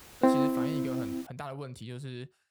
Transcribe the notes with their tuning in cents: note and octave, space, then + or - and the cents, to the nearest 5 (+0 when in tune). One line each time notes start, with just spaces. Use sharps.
C4 -5 E4 +5